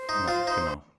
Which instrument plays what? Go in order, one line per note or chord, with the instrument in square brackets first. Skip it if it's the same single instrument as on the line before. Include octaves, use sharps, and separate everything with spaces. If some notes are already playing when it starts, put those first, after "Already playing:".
Already playing: [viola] C5
[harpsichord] D#4
F4
D#4